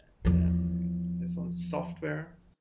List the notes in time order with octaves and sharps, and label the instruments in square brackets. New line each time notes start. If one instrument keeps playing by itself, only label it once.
[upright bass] E2 F3